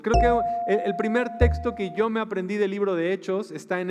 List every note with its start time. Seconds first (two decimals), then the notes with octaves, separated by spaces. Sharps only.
0.14 A1 F5 E7
1.41 D#2